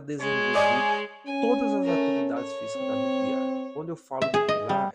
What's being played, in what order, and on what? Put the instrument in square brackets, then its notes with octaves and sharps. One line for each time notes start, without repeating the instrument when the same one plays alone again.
[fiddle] G#3 [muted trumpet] C#5
[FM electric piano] G#4 D5 D#5 [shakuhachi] G#5
[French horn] C#4 [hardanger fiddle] G#5
[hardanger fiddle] A3 A#4
C#5
[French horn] C4
[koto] E5
G#4
D#5
G3